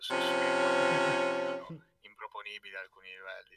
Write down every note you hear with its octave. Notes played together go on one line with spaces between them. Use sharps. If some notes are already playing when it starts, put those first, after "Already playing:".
C3 F3 C#4